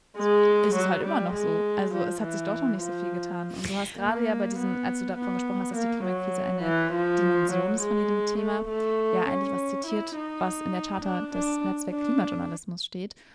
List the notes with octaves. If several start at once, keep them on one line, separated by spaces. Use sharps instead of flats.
G#3
F#3
G3
G#3
F3
E3
F3
A#3
B3
B3
A#3
F#3
E3
F3
F#3
G#3
A3
A3
C#4
E4
D#4
D4
D4
D4